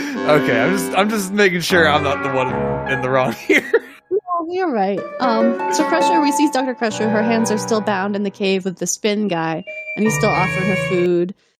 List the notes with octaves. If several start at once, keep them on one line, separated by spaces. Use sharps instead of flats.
G2 C4
F#2
G4
C#4
A5
C#2
G#5
D5
C#4
F#4
A5
C#4
A5
B2 F#3 D4 G4 A#4 B4 G5 G#5
F7
D#5 D7
C2 D3 A4 B4 A#5 B5 D6
E2 C#3 E3 B4 C#5 C6